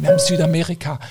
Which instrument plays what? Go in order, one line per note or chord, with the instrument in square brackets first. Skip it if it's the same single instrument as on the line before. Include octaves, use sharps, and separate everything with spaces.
[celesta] C#5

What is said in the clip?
Wir haben Südamerika.